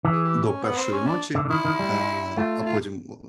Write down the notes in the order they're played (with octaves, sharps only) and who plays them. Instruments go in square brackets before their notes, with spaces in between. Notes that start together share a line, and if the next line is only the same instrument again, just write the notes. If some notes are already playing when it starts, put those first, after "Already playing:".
[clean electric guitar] E3
[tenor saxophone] G#4
G4
C#4
B3
C4
C#4
D4
[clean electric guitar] D3
D3
[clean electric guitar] D#3 [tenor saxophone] E4
[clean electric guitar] D#3
G3
[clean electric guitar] A3 [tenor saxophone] F4
[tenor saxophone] E4
F4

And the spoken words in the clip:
до першої ночі, а потім